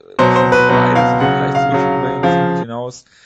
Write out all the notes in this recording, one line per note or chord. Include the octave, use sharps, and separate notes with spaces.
B2 F#3 C5
C5
B4
B2 F#3 B4
F5
C#3 F#3 F#5
F5
C#3 F#3
C#3 F3 F5